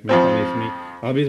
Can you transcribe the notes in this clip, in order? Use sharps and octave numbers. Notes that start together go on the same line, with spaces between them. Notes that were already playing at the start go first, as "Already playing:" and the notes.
F2 F3 C4